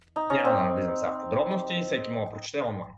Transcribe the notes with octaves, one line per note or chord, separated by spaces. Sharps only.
D#4
C#4
C4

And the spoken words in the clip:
Няма да навлизам сега в подробности, всеки може да прочете онлайн.